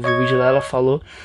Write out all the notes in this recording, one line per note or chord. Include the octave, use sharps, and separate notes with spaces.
C#5 D#5 C#6 G#6